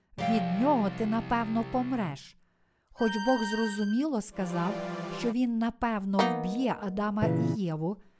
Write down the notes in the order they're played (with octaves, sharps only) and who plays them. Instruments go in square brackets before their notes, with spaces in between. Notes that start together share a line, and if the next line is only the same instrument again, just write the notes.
[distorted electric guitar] C2 [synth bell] F3 [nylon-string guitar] G4 F5 G5
[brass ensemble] A#5 [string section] G6
[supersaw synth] E3 F3 G3 F4 D5
[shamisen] A#3 B3 D#4
[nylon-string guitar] A#2 C#3 E3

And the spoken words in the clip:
від нього ти напевно помреш. Хоч Бог зрозуміло сказав, що Він напевно вб'є Адама і Єву,